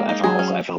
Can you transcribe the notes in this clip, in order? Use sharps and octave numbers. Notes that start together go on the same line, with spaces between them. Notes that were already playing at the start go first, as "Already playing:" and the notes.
Already playing: G#3 A#3
D#4
F#3 G#4
C#4